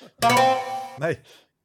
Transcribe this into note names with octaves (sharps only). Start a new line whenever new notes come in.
A#3
B3
C4